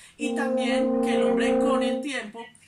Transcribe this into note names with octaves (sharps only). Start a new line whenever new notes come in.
A#3 C4